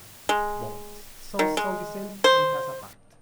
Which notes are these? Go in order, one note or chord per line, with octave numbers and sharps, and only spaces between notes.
G#3
D#3
G#3
C5